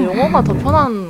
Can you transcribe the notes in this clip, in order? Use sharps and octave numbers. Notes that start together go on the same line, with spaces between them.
F#3
D2
B2
F#2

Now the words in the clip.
영어가 더 편한